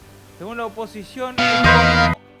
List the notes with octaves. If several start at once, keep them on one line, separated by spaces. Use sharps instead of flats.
B2 F5
E2 D#3 B4 C5 D#5